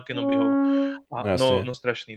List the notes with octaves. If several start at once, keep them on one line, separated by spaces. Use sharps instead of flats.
C#4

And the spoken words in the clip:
Kenobiho. A, no, no, strašný.